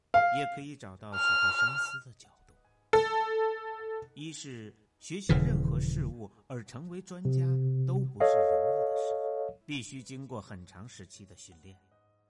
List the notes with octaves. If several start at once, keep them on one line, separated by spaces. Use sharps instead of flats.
F5
F6
A4
D#1 C#3 E3
C3
A4 C#5 D#5 F5